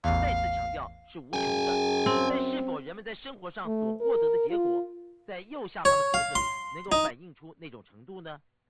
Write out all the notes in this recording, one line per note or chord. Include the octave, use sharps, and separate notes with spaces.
A1 E2 F5
F#2 G#4 G5 G#5
C4
A3
A#4
F4
C#5
F5
C6
D#4